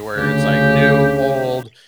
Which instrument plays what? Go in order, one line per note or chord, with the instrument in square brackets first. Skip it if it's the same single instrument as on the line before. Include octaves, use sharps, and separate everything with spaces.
[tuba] D2 [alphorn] C#3 [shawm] G4